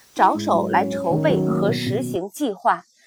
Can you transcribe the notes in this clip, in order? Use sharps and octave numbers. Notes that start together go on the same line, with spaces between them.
E4
G#2
F#3
C#4
C#4
D#3
F#3
A#3
B2
B2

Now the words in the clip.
着手来筹备和实行计划。